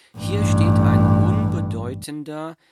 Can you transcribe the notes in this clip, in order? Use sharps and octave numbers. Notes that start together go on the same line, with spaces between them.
A1 G2